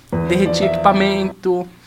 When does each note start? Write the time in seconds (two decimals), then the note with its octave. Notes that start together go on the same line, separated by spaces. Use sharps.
0.13 E2 B4
0.29 C5
0.46 F3 D5
0.62 E5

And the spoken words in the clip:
derretia equipamento,